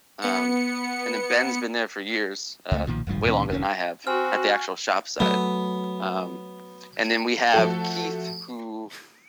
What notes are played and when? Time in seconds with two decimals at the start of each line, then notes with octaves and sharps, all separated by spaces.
0.22 B3 C#7
2.71 C#2 A3
2.87 B1 A#2 D#3 F3
3.07 D1 G#1 G2 F3
3.26 D2 A#2 E3 C#4
3.49 F1 D2 D#3 C#4
4.07 C4 F#4 G#5 F6
5.20 F#3 A3 B3
7.54 F3 A3 F#4 A4